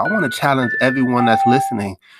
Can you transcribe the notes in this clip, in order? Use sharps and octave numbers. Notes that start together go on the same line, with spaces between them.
F#6
A6
G5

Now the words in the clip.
I want to challenge everyone that's listening